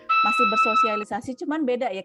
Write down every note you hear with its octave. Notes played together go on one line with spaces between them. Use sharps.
E6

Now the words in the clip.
masih bersosialisasi cuman beda ya.